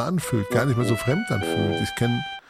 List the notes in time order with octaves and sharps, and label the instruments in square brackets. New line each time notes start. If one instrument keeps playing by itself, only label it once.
[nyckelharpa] B4
[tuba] B2 [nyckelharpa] D5
[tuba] G2 [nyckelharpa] E5
[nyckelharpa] F#5
[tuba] E2 [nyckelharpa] G5
[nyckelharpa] G5
G5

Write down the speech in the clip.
anfühlt, gar nicht mehr so fremd anfühlt. Ich kenne